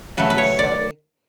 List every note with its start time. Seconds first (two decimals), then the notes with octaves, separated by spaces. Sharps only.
0.17 C#3 F#3 A3 B4
0.30 B4
0.38 C#5
0.59 D5